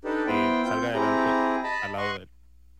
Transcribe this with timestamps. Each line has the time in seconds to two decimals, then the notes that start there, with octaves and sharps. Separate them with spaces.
0.05 D4 D#4 G4 A4 B4
0.27 B3 E4 C5 G5
0.65 C4 F4 G6
0.94 C4 E4 G4 G#4 A#5
1.64 D#5 A5 B5
1.98 D#5 F#5 C6 C#6